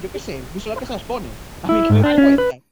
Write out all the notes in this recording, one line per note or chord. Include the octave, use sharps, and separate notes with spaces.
E4
G#2
D4
C#4
B4